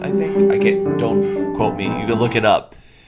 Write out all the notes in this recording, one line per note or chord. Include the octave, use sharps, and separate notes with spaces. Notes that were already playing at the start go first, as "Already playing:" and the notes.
Already playing: F#3
G3
G3
G3
D3
G3
D4
B1
B1
A2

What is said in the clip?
I think I can't. Don't quote me. You can look it up.